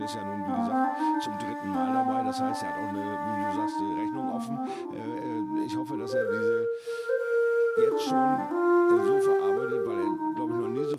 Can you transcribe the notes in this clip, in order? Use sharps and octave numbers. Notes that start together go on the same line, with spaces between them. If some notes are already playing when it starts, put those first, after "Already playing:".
Already playing: D4
C4
A#3
C4
D4
D#4
D4
C4
C4
D4
D4
D#4
D#4
C4
A#3
A#3
C4
G4
F4
D4
D4
D#4
G4
C5
A4
A#4
A#4
A#4
C5
A#4
A4
D4
C4
D4
F4
G4
A#4
G4
F4
D#4
D#4
D#4
F4
G4
A4